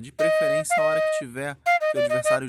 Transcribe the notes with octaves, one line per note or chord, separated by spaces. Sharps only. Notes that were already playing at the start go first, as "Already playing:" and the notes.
D#5
F5
D#5
F5
D#5
D5
D#5
D#5